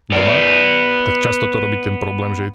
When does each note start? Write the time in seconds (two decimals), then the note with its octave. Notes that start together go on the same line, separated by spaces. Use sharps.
0.12 B3 D5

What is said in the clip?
doma, tak často to robí ten problém, že je